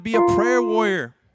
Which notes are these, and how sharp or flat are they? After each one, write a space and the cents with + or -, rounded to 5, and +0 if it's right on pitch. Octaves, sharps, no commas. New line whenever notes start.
F4 -5 A#4 +0 C6 +0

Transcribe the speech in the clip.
be a prayer warrior